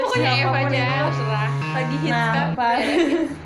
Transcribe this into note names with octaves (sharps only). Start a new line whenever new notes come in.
B2
C#3
D#3
E3